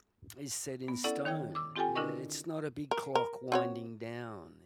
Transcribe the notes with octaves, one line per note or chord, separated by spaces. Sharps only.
B3
C#4 E4 A4 D5 F#5
D#3 C#5 G5 G#6
D6 E6
C4 F4 G4 A4 G5 G#5
D3 D4 E4 A#4 D#5 C#6
A#4
A#4
C4 F#4 C#5